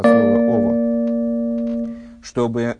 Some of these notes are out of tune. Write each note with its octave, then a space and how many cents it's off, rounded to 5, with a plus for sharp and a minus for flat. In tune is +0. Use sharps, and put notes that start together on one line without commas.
A#3 +0 D5 -15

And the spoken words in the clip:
от слова ово, чтобы